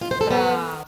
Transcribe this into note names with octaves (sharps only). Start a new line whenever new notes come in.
F4
C5
A4
B3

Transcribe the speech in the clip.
para